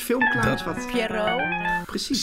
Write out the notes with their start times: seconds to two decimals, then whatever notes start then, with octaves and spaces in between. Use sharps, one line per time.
0.21 A5
0.27 B3 G#5
0.44 F#3
0.60 F#3
0.77 B3
0.94 F#3
1.11 F#3
1.27 F3 F#5
1.39 G5
1.44 F3
1.52 G#5
1.60 G#3 A5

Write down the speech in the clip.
Filmclowns? Wat? Pierrot. Precies.